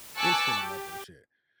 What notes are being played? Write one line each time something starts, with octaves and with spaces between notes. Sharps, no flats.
G#5 A5 C#6 D6 E6 F#6
G4